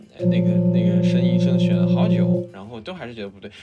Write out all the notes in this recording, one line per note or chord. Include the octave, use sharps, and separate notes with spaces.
A#2 F3 F#3